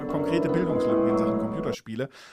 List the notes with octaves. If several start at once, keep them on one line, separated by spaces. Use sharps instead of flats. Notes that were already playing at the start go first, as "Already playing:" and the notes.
Already playing: D3 F#3 B3
F#2
E4
B3
G#3
A2
F#3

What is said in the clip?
konkrete Bildungslücken in Sachen Computerspiele.